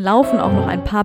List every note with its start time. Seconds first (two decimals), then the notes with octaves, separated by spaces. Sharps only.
0.23 C4 D#4 C#5 E5
0.45 F#2 B2 C4 A4 G5
0.65 C#4